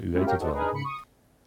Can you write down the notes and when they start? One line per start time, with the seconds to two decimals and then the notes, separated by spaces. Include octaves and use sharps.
0.14 G#3 C#4 E4 F4 G4
0.26 G4 A#4 C#5 F5 G5
0.39 D#4 F#4 A4 C5 D5
0.52 D4 D#4 G#4 A#4 B4
0.72 G#2 C#3 B5 C#7
0.84 C#6 D#6